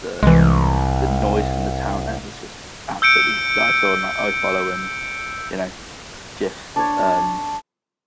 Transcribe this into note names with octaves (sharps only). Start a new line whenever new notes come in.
C2 E3 G#3
E6 G6 C#7 D7
D4 C#5